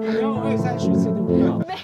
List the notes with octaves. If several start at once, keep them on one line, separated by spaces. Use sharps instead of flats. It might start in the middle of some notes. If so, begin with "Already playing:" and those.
Already playing: A3
A3
A2
F3
F#2 A2
A3
F2 A2